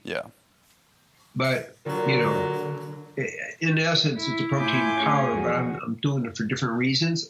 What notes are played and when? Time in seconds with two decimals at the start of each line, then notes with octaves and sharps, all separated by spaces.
1.86 A#2 D3 F#3
4.16 E4
4.57 A2 E4 F4 G#5 D6 G6
4.97 A3 C#4 F4 G#4
5.31 E2 F3 F#4